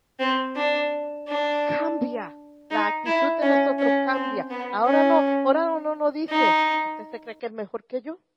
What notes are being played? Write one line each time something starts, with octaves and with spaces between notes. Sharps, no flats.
C4
D4
D4
D#4
E4
C#4
C#4
C4
B3
C#4
D#4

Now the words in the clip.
cambia. La actitud de nosotros cambia. Ahora no, ahora no, no dice, usted se cree que es mejor que yo